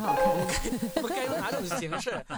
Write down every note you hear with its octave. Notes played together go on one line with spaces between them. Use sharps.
A#4 G#5
C5
A#4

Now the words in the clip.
好看我，们该我们 该用哪种形式？